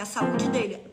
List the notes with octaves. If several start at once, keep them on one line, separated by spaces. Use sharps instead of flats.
F3 C4
A#3
G#2
C4